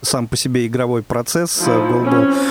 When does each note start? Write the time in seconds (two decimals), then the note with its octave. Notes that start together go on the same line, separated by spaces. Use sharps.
1.60 F3 D#4 E4
2.01 C4 C#4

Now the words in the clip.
сам по себе игровой процесс э, голбол,